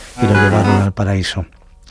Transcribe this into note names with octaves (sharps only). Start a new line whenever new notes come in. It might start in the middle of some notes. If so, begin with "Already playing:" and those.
B2
F#3 C#4 G#4 B4
F2
C#3 F#3 B3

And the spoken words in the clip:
y lo llevaron al paraíso.